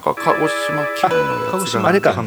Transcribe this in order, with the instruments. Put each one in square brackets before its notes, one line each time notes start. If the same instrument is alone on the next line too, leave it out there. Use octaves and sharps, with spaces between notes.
[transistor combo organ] E4 G#4 D5
[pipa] B4 [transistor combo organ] E6